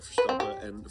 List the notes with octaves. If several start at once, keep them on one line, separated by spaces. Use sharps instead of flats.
B4
C4
G4